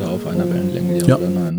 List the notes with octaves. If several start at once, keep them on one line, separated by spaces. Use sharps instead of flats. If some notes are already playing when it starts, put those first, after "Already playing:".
Already playing: G#3 A#3
F3
F3